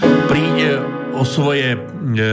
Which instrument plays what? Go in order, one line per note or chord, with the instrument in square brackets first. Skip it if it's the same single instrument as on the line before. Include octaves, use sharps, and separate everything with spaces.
[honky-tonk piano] D3 E3 G#3 B3 C#4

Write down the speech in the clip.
príde o svoje e,